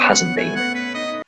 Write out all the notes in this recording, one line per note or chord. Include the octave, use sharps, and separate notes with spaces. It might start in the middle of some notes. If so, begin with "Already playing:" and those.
Already playing: B3 C#4
B3 F#5
A3 G#5
B3 F#5
B4
D#4 D#5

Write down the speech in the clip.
hasn't been,